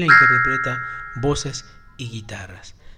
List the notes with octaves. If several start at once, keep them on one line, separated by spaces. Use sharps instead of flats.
E6 F6 G6 G#6 A#6 C7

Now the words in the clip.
la que interpreta voces y guitarras.